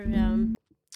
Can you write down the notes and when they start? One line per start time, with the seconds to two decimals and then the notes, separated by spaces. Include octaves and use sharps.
0.05 A3
0.13 G#3
0.21 A3